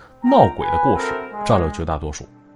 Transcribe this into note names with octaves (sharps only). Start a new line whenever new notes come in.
F4 G5 A#5
B4 G#5
C4 E4 F#4 A4 A#4
G#3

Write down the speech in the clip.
闹鬼的故事占了绝大多数。